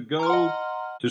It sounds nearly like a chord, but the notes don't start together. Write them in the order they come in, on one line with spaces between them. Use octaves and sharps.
A#5 F6 C6 F#5 D#5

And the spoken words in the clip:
go to